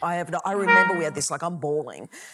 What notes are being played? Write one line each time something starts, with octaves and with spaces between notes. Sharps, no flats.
A#4